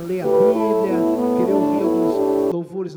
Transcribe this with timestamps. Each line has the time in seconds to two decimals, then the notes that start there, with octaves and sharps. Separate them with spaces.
0.23 A2 A3 G4 B4
0.55 E4 A4
0.86 B3 E4
1.18 B3
1.49 D4
1.81 B3 E4
2.13 D4 G4